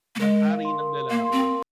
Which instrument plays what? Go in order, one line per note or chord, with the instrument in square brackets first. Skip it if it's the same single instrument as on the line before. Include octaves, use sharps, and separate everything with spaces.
[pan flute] A#3
[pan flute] G#3 [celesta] A#4
[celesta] A#4
F5
C6
A#4
A#4
[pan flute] A#3 [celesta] F5
[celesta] C6
[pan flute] C4
[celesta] A#4